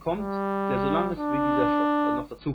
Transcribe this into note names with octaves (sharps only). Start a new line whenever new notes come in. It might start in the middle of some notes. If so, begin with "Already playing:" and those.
G3
D4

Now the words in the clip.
kommt, der so lang ist wie dieser Stock, also noch dazu